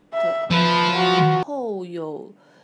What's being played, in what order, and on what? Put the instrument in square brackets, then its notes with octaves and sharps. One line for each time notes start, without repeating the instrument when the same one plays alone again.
[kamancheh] E5
[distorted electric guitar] F3 [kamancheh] B4
[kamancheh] F#4